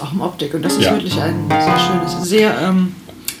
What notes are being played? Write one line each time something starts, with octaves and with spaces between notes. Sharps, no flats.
C#4 D4 G#4
G#2 D3
D#3 F5
C#2 F3 B3